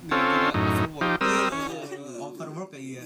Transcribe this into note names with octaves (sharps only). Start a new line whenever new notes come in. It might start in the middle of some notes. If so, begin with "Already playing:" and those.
C4 C#4 F4 A4
F#2 A2 D#4
F3 D#4 G4
G3 C4 A#4 D#6 E6
C#4